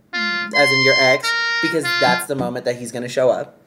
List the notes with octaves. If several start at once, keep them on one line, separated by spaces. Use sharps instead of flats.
F4
C6
A#4
F4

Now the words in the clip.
Mm-hmm. as in your ex, because that's the moment that he's going to show up.